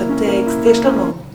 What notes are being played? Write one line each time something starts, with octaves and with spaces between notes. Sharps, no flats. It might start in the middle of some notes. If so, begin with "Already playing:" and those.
Already playing: A#3 E4
C#4
A#3
E4
A#3
C#4